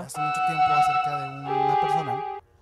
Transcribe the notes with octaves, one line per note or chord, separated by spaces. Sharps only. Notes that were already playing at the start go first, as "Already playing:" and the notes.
F#5 E6
G4 G#4